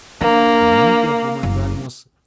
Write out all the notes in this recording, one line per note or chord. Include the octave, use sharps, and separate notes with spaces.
A#3 D4
F#1